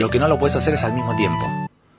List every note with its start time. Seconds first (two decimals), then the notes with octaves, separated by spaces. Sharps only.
0.09 E2 B2 F#3 D5
0.26 F#5
0.43 E2 B2 F#3 D5
0.72 F#5
0.76 A2 E3 E5
0.88 A5
0.99 B5
1.11 A2 E3 A5
1.22 B5
1.33 B5
1.44 D3 F#3 A5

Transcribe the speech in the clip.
Lo que no lo puedes hacer es al mismo tiempo.